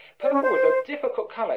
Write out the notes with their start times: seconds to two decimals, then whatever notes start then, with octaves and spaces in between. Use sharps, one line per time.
0.22 D5
0.32 C#4
0.42 C5